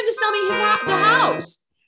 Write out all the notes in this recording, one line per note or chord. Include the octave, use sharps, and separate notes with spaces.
C5 D#6
G#3 A#4 B4
D#3 C4 D#4 E4 D#5